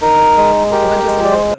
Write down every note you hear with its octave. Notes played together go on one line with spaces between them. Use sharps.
D#4 A#4
G#3
G4 A#4
G#3
D5
C5